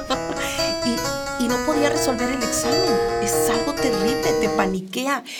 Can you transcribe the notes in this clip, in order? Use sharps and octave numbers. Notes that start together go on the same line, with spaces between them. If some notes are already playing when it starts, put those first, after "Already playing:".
Already playing: D#5
E3
C#4
E4 E5
E4
B4
C#4 C#5
C#4
B3 B4
A#2
E4
B3
D#4 C#5
D#5
A#2
E5
A#2 G#4
A#2
D#3
E4
D#3 A#4
G#4
D#3
A#4
D#3 B4
D#3